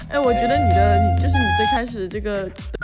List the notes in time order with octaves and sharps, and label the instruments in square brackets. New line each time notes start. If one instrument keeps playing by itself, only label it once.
[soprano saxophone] F5
[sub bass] F2
[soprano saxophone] G#5